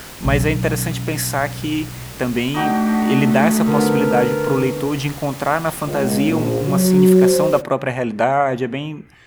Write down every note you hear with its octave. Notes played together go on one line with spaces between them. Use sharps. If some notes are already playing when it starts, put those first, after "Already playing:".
B1 C#4
A3 D4 D#4 F#4 G5
D3 F3 B3 A#4
C#2
A#1
F#3
C5